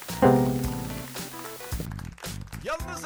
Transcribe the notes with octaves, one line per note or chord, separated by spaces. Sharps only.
C3 G#3 B3 C4